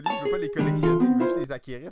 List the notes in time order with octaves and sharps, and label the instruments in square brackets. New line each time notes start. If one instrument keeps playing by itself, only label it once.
[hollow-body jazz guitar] C#5 A5
G#4
D#3 G3 G#3 D4
E3 F4 A4 C6
B3 C4
E4 F4 C5